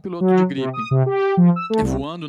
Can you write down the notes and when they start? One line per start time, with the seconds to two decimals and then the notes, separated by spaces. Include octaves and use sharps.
0.21 F#3
0.57 C3
0.73 D#6
0.91 C3
1.06 G4
1.37 F3
1.56 E6
1.70 A3
1.81 C2